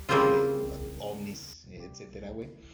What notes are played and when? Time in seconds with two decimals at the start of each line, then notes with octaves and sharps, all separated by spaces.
0.09 C#3 G3 A#3 C4 E4 F4